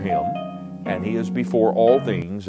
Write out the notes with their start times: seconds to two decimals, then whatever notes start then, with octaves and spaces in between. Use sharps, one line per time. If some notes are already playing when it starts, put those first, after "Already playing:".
Already playing: F2 D#3 F#3 C#4
0.09 F5
0.35 D#5
0.86 F2 C#3 F#3 A#3 C#5
1.87 F#2 C#3 F#3 A#3 D#5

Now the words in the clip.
him, and he is before all things,